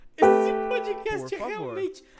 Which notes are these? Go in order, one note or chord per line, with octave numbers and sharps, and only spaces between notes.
A3 G4 B4